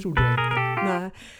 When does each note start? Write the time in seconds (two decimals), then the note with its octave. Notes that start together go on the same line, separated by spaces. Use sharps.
0.17 B2 A4 B4
0.37 G#4 A#4
0.51 A#4
0.57 G4 A4
0.77 F4 G4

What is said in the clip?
trodde jag inte. Nej,